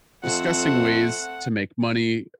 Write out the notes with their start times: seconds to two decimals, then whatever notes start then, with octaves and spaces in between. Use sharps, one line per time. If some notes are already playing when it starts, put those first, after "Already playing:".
0.24 F2 A3 C4 F#5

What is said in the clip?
discussing ways to make money.